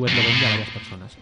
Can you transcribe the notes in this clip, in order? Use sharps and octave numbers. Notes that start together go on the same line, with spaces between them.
F2
G2
B2
A#2
A2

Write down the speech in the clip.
vez lo vende a varias personas.